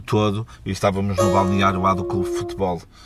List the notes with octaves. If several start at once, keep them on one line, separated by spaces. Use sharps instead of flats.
F4 C#5 D#5 G#5